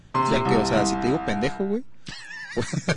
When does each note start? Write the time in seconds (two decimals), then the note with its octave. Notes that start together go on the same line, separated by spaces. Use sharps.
0.14 C3 C6
0.45 C2
0.76 C2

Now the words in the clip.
Ya que, o sea, si te digo pendejo, güey,